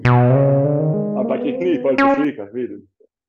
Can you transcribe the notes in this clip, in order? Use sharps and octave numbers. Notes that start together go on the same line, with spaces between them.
B2
C3
C#3
D3
D#3
G#3
A#3
B3
C4
B3
C4
C#4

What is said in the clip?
Ampak jih ni, pol po slikah vidim.